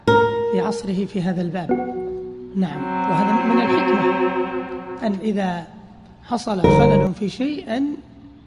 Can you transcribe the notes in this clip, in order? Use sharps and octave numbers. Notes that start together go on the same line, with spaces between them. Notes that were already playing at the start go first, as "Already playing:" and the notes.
A#4
B3 F#4
F#3 C4
G1 A#4